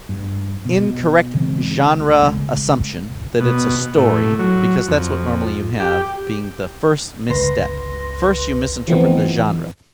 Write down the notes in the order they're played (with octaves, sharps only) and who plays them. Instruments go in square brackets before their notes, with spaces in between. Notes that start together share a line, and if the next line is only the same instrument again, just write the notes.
[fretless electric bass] G2
B2
C#3 E3 G#3 C4
D2
C#3 G#3
[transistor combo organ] B2
A2
F#3
F2
G4
[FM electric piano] G1 C#2 B4 C6 A#6
E3 F3 A3 B3 C4 D#4
E3